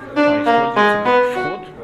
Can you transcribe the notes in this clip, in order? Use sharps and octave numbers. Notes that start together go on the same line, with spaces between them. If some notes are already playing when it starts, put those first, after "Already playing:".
D4
A#3
G#3
B3
F#4